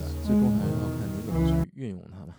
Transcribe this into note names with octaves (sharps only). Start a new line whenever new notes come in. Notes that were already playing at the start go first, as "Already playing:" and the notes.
Already playing: D#2 C#3
G#3
E2 B2 D#3
C#2 C#3 E3